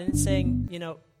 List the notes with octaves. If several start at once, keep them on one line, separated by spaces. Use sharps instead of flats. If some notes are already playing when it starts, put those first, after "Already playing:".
C#4
G1 G2 D3 D4
C#4
B3